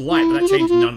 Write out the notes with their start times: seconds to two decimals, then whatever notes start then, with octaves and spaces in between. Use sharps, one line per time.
0.10 E4
0.39 F4
0.49 G4
0.59 E4
0.68 F4